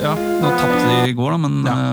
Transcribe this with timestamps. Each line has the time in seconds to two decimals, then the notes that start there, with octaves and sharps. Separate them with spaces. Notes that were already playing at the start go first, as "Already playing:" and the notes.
Already playing: G#3
0.16 F4
0.43 F3 B3
0.70 D4